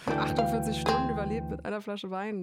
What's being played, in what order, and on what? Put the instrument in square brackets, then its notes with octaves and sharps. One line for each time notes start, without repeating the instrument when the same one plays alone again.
[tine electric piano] D2 E3 G5 [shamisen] A3 D4
[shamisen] F5
C4 G#4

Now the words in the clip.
48 Stunden überlebt mit einer Flasche Wein.